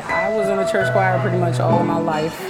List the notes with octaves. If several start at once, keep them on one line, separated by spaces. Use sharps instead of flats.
E5 B6
B2 F#6
A#1 D3 G#3 B3 A5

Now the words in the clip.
I was in the church choir pretty much all of my life